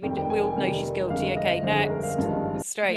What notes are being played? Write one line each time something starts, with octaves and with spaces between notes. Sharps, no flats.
F1 F2 C3 D#3 G3 G5
G5
G#5
G5
F1 F2 C3 D#3 G3
G1 F2 D3 G#3 F5
D#5
G1 F2 D3 G#3 C5
G#4
A#4
F5
G#1 G2 F3 G#3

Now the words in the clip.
We we all know she's guilty. Okay, next. It's strange.